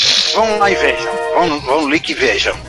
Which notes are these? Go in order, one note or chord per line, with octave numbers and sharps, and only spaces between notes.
F4 A#4 D#5